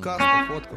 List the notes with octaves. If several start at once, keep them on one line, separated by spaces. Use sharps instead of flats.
C#4